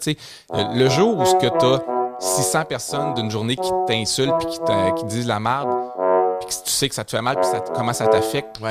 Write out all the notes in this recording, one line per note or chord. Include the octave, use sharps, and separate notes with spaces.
E2
E2
F#3
E3
B2
F#2
E2
F#3
E3
E3
B2
F#2
F#2
E2
A2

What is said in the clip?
Euh, Le jour où tu as 600 personnes d'une journée qui t'insultent puis qui, qui disent la merde, puis que tu sais que ça te fait mal puis ça, comment ça t'affecte, Ouais.